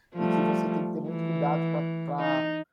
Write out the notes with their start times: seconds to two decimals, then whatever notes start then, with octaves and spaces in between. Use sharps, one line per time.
0.15 F3 G3 A3
1.08 E3
2.19 D#4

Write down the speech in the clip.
e que você tem que ter muito cuidado para